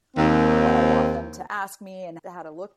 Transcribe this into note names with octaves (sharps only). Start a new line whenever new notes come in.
D#2 C4